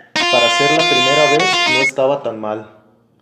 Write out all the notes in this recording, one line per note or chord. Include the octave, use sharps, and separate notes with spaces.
D#4
F4
F4
F#4
F4
D#4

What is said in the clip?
Para ser la primera vez no estaba tan mal.